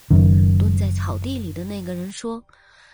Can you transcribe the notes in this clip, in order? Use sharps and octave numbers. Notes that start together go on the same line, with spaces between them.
F#1 F#2 D#3